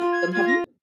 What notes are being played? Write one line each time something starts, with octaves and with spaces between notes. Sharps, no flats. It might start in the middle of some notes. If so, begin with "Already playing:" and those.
Already playing: F4
G#6
F4 G#6
A#6